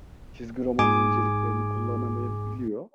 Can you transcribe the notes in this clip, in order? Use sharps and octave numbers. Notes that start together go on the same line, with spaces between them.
G#2 G#4 G#5 D6